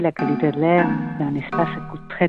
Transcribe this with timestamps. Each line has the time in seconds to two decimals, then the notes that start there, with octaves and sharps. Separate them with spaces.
0.19 G#3 A3 B3 C4 F#4 F#5
0.77 D#3 F3 A3 B3 C#4 D#4
1.52 D#3 G3 A#3 G4 C#6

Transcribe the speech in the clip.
la qualité de l'air dans un espace, ça coûte très,